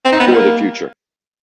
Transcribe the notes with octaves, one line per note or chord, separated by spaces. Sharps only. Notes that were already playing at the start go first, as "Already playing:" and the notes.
C4
D#4
B3
G3
A#3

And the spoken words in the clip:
for the future.